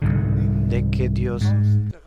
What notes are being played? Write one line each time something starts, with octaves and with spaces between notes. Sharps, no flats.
C2 G#2 D3
G#2